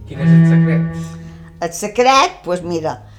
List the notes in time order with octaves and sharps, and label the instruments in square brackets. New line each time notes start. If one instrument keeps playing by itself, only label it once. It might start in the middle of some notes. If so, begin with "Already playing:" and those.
[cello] E3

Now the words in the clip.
Quin és el secret? El secret, doncs pues mira,